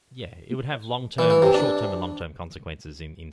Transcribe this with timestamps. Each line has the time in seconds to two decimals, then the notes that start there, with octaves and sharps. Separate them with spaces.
1.19 E3
1.30 E3
1.42 C3
1.54 D4